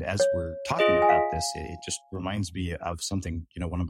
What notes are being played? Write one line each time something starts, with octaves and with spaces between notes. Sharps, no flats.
C#5
F4 G#4 D#5
G#5
F5